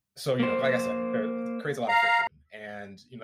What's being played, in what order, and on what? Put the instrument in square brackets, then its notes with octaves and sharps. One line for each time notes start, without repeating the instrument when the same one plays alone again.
[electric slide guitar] A#3 C5
[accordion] F5 A#5